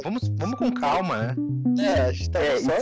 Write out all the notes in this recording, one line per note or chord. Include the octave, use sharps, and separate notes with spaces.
G#2
D6
B3
A5
C#6
B2
D4
C3
B3
C#4
F2
E2